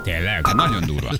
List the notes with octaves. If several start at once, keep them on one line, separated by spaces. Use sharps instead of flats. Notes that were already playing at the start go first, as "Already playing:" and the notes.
Already playing: F6
D#6
D#6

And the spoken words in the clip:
Tényleg? Tehát nagyon durva.